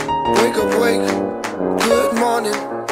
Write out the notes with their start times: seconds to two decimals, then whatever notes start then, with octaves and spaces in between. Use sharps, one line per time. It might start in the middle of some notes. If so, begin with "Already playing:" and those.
0.08 A#5
0.25 A#2 A#5
0.58 G2 B4
1.58 F#2
1.91 C#5